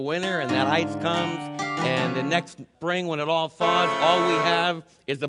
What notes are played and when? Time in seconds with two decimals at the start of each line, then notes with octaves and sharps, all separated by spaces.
0.23 F4
0.49 G#2 D3 A#5
1.14 D3 F#5 G5 A#5
1.59 G4 F5
1.77 E3 F#4 G4 B4
1.97 C#3 F3 A3
3.62 C#3 F3 A3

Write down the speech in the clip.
winter and that ice comes and the next spring when it all thaws, all we have is a